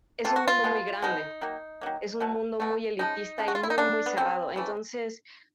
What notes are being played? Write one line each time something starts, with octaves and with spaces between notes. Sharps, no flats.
C3 E3 A3 F4
F#4
F4
B2 G#3 B3
B2 G#3 B3 D#4
D#3 F#3 A#3
D#3 F#3 A#3
B2 F#3 A3
B2 F#3 A3
C#3 F3 G#3 D#4
C#3 F3 G#3
F#4
F4
E4
D#4
C#3 F#3 A3 D4
B3
C#3 F#3 A3 C4
C#3 E3 A3